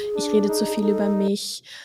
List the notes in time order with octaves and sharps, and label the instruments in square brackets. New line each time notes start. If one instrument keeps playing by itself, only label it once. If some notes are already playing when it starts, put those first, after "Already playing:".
Already playing: [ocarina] G#4
[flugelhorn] D4
D#4
[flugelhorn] D#4 [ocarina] A4